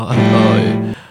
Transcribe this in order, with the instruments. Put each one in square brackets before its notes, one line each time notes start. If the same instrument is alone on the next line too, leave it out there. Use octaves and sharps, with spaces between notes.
[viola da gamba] A2 F3 G3